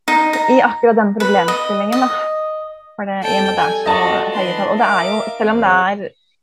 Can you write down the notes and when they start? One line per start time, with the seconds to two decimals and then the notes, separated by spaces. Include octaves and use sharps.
0.08 D#4
0.33 A#5
1.20 B4
1.48 D#5
1.92 D#5
3.23 F2 A4 G5 A5
3.56 G3 A4 G#5
3.86 F4 F#4 D#5 A5
4.33 E3 D4 B4 C6
4.77 A#4 E5 F5 D6
5.38 E2 C4 F5